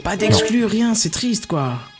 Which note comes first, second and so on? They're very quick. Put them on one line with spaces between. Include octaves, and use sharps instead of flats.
A4 D#4 A3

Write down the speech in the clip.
Pas d'exclus, rien. C'est triste, quoi.